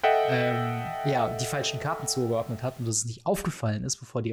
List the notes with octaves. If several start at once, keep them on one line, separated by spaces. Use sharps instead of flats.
A4 D#5 E5 F#5 G5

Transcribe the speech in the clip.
ähm, ja, die falschen Karten zugeordnet hat und dass es nicht aufgefallen ist, bevor die